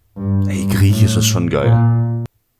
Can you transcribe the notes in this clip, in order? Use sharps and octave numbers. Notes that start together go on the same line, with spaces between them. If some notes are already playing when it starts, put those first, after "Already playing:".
G2
G2
A2
A#2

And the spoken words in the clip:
ey, Griechisch ist schon geil.